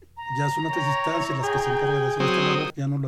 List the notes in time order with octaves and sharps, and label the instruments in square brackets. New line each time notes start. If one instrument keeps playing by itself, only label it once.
[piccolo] A#5
[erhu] C#5 [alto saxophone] G5
[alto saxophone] E4
[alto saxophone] G#4 [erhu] G5
[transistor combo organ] F#3 C4 [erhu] D#6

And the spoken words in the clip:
ya son otras instancias las que se encargan de hacer esta labor, ya no lo